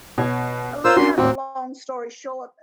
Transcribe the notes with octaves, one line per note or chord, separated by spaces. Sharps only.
B2 C#5
F4 A#4 C5 C#5 E6
C#4 D4 F#4 A#4 C6
D#2 A2 C4 F#4